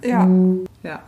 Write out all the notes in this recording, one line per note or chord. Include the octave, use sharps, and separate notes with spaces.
F#3